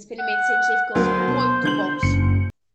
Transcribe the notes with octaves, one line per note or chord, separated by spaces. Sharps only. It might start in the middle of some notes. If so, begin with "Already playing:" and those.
F#5
D2 F#3 A#3 C5
B2
D3 G6 F#7
F#1 C#7